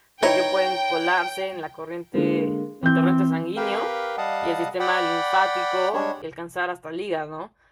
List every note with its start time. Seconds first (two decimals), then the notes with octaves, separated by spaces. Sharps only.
0.23 D#4 E4 B4 C#5 G5 A#5
2.14 D3 G#3 A#3
2.83 E3 C4 G6
3.57 G4 A#4 B4 F5 G5
4.18 G3 D#5 F5 F#5 A5
4.80 D5 F#5 G5 B5
5.94 G3 G#3 D4 C#5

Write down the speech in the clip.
ya que pueden colarse en la corriente, el torrente sanguíneo y el sistema linfático y alcanzar hasta el hígado,